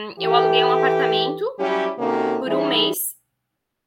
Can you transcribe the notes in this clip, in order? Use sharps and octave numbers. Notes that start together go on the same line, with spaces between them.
E3 G4 A4
F#3 G3 C#4 E4 G4
C3 D#3 A#3 C#4 F#4 A4
E3 G3 D#4 E4 G#4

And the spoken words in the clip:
eu aluguei um apartamento por um mês.